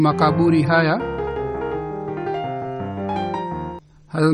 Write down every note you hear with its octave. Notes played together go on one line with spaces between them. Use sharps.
F2 G4
G#4
G#1 C5
F3
F3
F3
C#2 A#4
C#2 G#4
A#4
C3 G#4
C2
A#4
D#3 G#4
G3
D#3 G4
F4
D#3 G4
F5
C3
C3
G2
G3
G#5
F3 G5
F3 A#5
D#2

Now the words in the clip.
makaburi haya. Hazrat